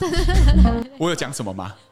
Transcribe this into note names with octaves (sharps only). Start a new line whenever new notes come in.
E1
A1
B1
A#3